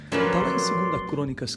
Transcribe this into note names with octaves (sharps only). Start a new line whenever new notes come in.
F3 F#3 A3 C#4 A#4 B4 D5 C6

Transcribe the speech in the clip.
Está lá em 2 Crônicas,